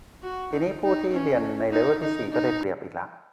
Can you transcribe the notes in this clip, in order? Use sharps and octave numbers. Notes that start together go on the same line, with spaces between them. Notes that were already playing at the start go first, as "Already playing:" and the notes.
F#4
D#4
D#4
C#4
D#4
D#4
D#4